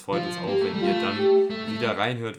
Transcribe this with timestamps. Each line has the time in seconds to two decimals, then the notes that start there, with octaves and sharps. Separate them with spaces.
0.12 F3 F4
0.47 A#3 G4
0.61 A3
0.73 G3
0.81 F4
0.86 A3
1.17 G4
1.50 A3
1.68 A3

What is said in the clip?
freut uns auch, wenn ihr dann wieder reinhört,